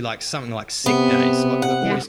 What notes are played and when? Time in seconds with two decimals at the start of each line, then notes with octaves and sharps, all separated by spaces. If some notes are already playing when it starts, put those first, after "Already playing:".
0.86 C3 B3
1.62 F#5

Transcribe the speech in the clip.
like something like sick days. Like they Yeah. always